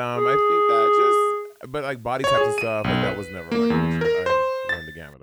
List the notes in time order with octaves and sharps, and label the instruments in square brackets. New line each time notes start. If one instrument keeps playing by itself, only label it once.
[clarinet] G#4
[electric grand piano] C#5
G#4
D#7
B1
B4
A#3
E2
A#4
C5
A6